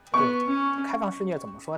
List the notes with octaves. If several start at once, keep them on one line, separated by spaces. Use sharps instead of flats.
B3 C#6
C#4